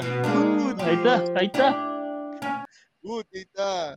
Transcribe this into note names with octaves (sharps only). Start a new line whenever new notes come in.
B2
G#3 A#3 D4
F3 G4
D4 E4 G4
C#4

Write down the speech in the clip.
Uti, Uti. Ahí está, ahí está. Ahí está.